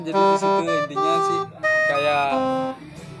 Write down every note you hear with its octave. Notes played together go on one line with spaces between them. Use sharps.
G3
G3
D5
G4
D#5
D#6
C4